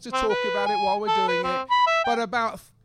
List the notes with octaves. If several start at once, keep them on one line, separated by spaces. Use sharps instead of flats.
C4
B4
G#5
A4
B4
C4
B5
E5
G5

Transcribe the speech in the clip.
to talk about it while we're doing it, but about